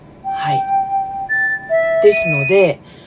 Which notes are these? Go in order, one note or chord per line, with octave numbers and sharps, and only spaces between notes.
G5
A6
E5
D#7